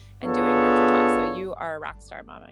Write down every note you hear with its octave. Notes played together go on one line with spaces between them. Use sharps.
B3 D4 F4 G#4 A4 C#5